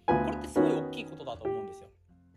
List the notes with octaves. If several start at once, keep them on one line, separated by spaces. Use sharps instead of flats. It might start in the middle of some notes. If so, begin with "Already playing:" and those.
D2 B3 F4 B4 G#5
D#3 B3 C#4 D#4 F#4 B4
G4